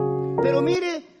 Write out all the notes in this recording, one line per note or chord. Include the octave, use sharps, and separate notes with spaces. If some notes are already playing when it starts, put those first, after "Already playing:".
Already playing: C#3 F#3 F#4 G#4
C#3 F3 A#4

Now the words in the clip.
Pero mire